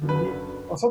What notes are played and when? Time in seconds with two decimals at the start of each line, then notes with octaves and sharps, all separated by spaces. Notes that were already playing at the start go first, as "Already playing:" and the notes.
Already playing: F#1 F#2 D3
0.09 B4